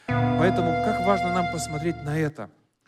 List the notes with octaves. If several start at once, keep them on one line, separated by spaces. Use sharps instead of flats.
D2 A#2 B3 F5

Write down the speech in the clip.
Поэтому как важно нам посмотреть на это.